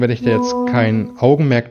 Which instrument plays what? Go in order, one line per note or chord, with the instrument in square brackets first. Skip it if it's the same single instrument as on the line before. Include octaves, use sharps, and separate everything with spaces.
[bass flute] B3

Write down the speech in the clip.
werde ich da jetzt kein Augenmerk